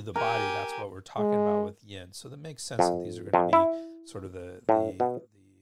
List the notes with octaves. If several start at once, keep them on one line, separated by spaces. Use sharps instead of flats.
G4 A#4 G#5
G#3
F2
F2
E4
A2
B2